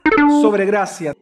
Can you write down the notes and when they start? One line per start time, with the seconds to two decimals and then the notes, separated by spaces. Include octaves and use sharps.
0.06 D#4
0.12 A4
0.17 D4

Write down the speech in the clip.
sobre gracia.